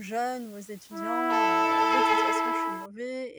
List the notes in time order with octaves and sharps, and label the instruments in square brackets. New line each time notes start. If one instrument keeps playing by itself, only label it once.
[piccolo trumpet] E4
[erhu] A4